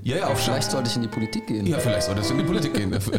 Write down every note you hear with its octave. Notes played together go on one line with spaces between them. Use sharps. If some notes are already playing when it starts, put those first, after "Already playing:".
A2 D3 D#3 G4
G#3
A4
F3 G4 B4 D#5
E3 G3 E4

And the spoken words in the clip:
Ja, ja, auf Vielleicht Staats- sollte ich in die Politik gehen. Ja, vielleicht solltest du in die Politik gehen.